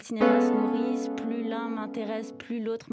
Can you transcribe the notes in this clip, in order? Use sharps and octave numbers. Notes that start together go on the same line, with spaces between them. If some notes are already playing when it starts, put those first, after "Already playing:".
G#3 B3 C#4 A4 B4 F5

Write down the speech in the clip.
cinéma se nourrissent. Plus l'un m'intéresse, plus l'autre